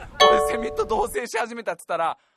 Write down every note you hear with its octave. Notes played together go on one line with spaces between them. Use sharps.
A4 D5 F#5 C#6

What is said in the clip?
俺セミと同棲し始めたっつったら、